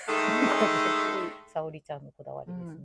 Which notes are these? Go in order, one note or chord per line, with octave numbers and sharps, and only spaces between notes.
D#3 G#3 A3 A4